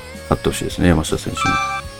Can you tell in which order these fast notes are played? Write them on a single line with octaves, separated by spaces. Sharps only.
E6 D6 G5